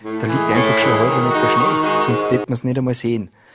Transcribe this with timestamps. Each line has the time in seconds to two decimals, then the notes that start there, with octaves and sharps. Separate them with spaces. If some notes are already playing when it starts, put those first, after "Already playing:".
0.03 A2
0.29 E3
0.34 G#3
0.55 A2
0.80 E3 G#3
1.06 D#3
1.31 G#3 D#4 F#4
1.57 D#3
1.83 G#3 D#4 F#4
2.07 G#2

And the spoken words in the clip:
da liegt einfach schon ein halber Meter Schnee, sonst hätte man es nicht einmal sehen.